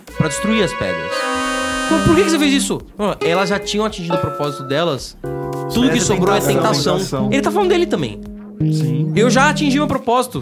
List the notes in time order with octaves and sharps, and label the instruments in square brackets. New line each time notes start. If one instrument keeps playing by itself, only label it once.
[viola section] B4 C#5
[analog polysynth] C4 [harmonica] D#4
[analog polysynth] G3
[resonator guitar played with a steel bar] G#4
[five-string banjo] F4 C#5 A5 [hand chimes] E6
[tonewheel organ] C#3 F4 G4 B4
[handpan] G#3
D#3
G3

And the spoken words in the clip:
Pra destruir as pedras. Por que, que você fez isso? Elas já tinham atingido o propósito delas. Tudo é que sobrou é tentação. tentação. Tentação. Ele tá falando dele também. Sim. Eu já atingi meu propósito.